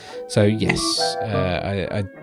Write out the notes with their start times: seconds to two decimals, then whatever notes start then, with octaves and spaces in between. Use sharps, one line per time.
0.13 B4
0.38 E4
0.60 C3 F3 A3 E4 F#4 A4
0.76 E4 C#6 D6
0.97 B4 E5 F5 G5 G6
1.33 C#3 C4 A#4 D#5 D6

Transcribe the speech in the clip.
So yes, uh, I, I